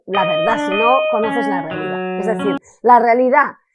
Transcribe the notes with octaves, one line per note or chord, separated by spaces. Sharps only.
D#5
D4
D#5
C#4
F#3
C#4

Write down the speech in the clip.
la verdad, si no conoces la realidad. Es decir, la realidad